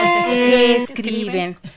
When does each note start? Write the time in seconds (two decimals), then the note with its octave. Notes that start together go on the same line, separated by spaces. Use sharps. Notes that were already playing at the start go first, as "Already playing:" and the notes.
Already playing: F4
0.26 B3